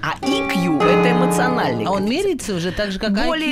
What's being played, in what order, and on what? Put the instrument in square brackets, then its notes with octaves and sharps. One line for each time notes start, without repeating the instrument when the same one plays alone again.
[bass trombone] C#4 [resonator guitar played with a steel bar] G4
[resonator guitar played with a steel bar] G#2 G#4 [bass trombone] D3 [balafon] F3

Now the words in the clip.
А EQ– это эмоциональный А он меряется уже так же, как Более IQ?